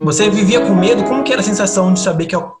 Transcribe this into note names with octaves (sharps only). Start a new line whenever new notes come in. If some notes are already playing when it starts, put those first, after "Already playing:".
Already playing: D#3
E3 G#3
C#4 E4
D#4 F#4
E4 G#4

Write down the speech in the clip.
Você vivia com medo? Como que era a sensação de saber que a